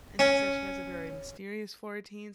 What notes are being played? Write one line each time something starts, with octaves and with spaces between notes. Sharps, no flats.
C#4